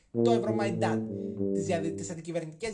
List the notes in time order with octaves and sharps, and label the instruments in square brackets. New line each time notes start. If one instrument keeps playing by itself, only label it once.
[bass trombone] A#2
A2
A2
G2
G2
G2